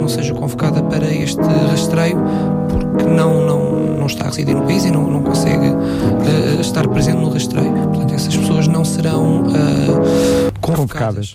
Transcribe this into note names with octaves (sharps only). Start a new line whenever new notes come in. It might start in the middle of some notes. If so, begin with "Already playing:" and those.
Already playing: B2 A#3 E4 A#4
C#3 E3 G#3 C#4
E3 G#3 D#4 G#4
D#3 G3 B3
G3 A#3 D#4 G#4 B4
A#3 D#4 A#4
C#3 G#3 B3 E4
E3 G#3 C#4 E4 G4
A#2 G3 B3 D#4
B2 G#3 D#4 G4
D#3 G3 A#3
D#3 G3 B3
A#2 G3 C#4
E3 G#3 C#4 G#4 B4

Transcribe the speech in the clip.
não seja convocada para este rastreio porque não, não, não está a residir no país e não, não consegue uh, estar presente no rastreio. Portanto, essas pessoas não serão uh, convocadas.